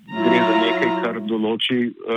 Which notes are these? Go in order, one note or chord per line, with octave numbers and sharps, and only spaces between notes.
F#3 E4 F4 A#5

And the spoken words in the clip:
gre za nekaj, kar določi,